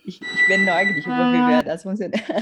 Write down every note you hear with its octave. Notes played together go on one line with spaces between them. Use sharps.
B6
B3